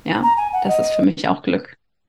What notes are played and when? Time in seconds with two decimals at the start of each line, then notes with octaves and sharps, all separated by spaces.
0.23 A#5
0.37 G#5
0.53 F#5
0.68 D#5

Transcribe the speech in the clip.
Ja, das ist für mich auch Glück.